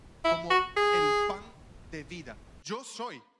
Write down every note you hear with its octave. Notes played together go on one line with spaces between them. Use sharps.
E4
F#4
G#4